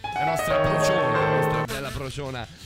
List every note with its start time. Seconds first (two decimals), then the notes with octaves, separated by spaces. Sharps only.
0.04 G#5
0.16 F#5
0.27 E5
0.39 D#5
0.51 D#3 C#5
0.66 A3 D#5
0.82 C#5
0.93 D#3
0.98 A4
1.14 D#3 C5
1.22 A4
1.30 C5
1.36 A3